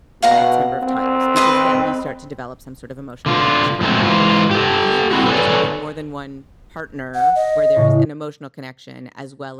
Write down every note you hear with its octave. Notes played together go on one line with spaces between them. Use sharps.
B2 F5 F#5 A#5
C4
B4 D#5 C6
D3 F4
G#2 F3 F#3 A3 C4 C#4
G#2 E3 F4
G4 A4
C4 E4 F#4
A4 B4 C#5 D5 G#5
F#5
D#5
A2 C#3